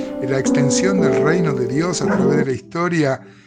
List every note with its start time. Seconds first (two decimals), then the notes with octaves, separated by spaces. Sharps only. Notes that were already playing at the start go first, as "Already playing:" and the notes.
Already playing: C4 D4
0.45 B3 C#4
0.98 G3 A3
2.03 F#3 G#3
2.21 G#3 A#3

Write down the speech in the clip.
eh, la extensión del reino de Dios a través de la historia,